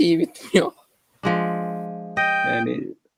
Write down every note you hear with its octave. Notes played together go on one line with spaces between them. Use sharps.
F3 G#3 D4
D#5 G5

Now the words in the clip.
iyi bitmiyor. Yani